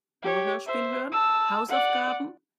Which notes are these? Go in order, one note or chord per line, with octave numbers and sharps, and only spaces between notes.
G4 C#5
C5 E5
A5 E6
D5 F#5